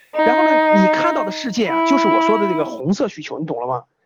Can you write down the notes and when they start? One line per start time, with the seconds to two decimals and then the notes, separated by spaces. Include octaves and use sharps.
0.14 D#4
1.67 E4